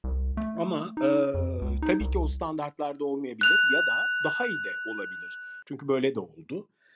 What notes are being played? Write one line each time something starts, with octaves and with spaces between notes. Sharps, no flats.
C2
A3
D#4
F2
C#2
D#4
C2
F#6 F7